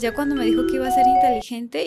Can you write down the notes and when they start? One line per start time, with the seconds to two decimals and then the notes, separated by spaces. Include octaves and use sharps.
0.05 G#4
0.37 E4
0.58 F#4
0.85 F#5
1.15 C#5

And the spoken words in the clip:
ya cuando me dijo que iba a ser inteligente